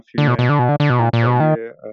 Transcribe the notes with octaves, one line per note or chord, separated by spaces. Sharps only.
D3
B2
B2
D3
B2
D3
D3
B2
A#2
A#2
B2
D#3